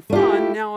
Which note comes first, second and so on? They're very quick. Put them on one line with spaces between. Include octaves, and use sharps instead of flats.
A3 F4 G4 E4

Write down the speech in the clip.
fun, now